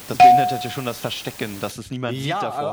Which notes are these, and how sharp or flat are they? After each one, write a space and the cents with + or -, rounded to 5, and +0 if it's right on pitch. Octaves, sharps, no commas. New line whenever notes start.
F#5 -30